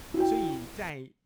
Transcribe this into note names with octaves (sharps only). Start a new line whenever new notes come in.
E4 F#4 G5